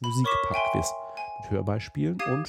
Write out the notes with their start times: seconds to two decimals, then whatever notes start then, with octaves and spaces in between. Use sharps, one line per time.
0.04 B5
0.24 A#4 C#5 C#6 D6 B6 E7
0.52 E5 G5 G#5 C6
1.17 G#5
2.19 G4 F5 D#6 G#6 C7 D#7